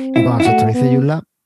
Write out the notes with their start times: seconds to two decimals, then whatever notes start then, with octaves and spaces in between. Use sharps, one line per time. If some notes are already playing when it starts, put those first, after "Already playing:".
Already playing: C4
0.16 E4
0.40 E4
0.45 A3 F#4
0.74 B3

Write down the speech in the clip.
Y cuando se actualice Joomla,